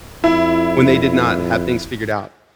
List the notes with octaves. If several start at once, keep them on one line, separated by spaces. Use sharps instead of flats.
F2 E4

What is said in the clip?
when they did not have things figured out.